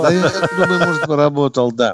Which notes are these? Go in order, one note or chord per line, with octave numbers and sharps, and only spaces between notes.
D#4
A#4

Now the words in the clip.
Да, я думаю, может, поработал, да.